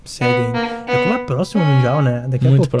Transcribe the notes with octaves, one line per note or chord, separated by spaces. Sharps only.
B3
A#3
B3
C#4